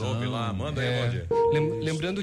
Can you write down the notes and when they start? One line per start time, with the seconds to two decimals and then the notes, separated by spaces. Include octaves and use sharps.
1.31 A#4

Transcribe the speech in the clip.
Lá, manda aí, É, lem- lembrando